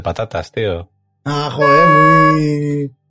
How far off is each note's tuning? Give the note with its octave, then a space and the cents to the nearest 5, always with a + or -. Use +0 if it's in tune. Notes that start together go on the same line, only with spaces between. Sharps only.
C#5 +15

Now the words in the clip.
patatas, tío. Ah, joder, muy...